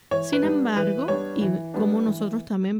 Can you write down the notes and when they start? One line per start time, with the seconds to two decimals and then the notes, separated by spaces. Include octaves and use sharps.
0.11 E3 C#5
0.33 B4
0.43 G3 B3 D4
0.76 E3 B4
1.08 G3 B3 D4 C#5
1.41 E3
1.74 G3 B3 D4
2.06 E3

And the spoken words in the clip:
Sin embargo, y como nosotros también,